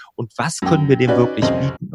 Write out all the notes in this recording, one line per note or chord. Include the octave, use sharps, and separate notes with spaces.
F#2 G5
C#4 D#4 F#4 B4 D5
C2 F2 C4 C#4 D#5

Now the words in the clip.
Und was können wir dem wirklich bieten?